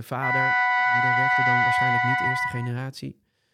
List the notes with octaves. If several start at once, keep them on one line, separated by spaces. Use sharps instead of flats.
F#5 B5